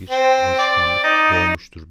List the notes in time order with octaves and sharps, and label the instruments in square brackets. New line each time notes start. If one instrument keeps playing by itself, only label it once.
[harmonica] C4
D5
D#4
D#4